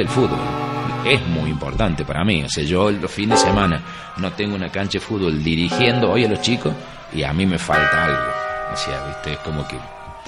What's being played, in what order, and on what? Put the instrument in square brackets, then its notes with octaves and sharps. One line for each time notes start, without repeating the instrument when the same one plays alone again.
[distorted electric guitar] B2 [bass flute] D3 [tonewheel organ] G#5 C#6 E6
[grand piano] C#4 G4 A4 B4 C5 A5
D#6
[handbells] B3 G#4 C5 C#5 F#5 G#5
[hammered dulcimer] G4 D#5 F#5